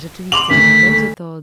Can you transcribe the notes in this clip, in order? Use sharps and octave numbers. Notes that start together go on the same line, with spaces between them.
C6 D6 F#7
D2 D#3 A3 B6